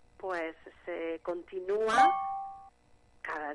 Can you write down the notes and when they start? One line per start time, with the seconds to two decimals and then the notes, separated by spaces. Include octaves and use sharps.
1.93 D6
1.98 G5
2.02 C#6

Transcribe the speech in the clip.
pues se continúa cada